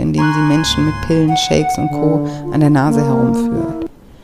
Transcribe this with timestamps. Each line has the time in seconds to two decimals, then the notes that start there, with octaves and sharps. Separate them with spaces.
0.18 G#5 A#5 C6 C#6 F#6
0.61 C#2 G#2 A#3
1.29 F#5
1.88 D3
2.44 F4
2.87 A#3
3.55 E4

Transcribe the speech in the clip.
indem sie Menschen mit Pillen, Shakes und Co. an der Nase herumführt.